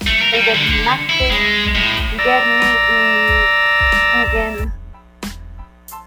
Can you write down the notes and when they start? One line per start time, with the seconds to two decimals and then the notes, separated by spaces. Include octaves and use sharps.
0.07 A3
0.21 A#4
0.34 G3
0.54 D3
1.09 E4
1.30 G#3
1.75 A2
2.19 D5 A#5 E6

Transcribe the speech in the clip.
übernachten gerne in Guggenheim